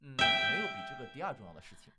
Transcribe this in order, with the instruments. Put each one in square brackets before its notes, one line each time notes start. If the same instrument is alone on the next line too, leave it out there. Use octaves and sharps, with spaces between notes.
[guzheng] E5 G5